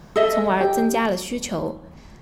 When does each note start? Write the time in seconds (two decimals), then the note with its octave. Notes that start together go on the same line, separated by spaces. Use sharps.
0.16 A4 D#5 E5
0.60 G4 G5